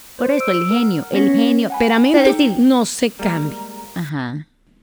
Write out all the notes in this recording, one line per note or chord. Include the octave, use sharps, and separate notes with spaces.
C5 D5
E6 D7
A#4 F#5
B3 C#4 C#5 A#6 B6 C#7
F#5 G#5 B5
D#4 G5 G6 C#7
G3 G#3 A#3 A#5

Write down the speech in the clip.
Por eso, el genio, el genio. Temperamento decir- no se cambia. Ajá.